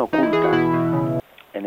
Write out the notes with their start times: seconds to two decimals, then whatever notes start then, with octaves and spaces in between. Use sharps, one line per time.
0.13 E3 D#4
0.23 E4
0.33 E3 G#4
0.43 F#4
0.52 B2 E4
0.73 B2
0.93 C#3